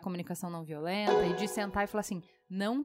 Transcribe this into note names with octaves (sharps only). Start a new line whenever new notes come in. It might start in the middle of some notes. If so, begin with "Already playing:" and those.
F#4 G#4 B4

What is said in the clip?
comunicação não violenta e de sentar e falar assim: não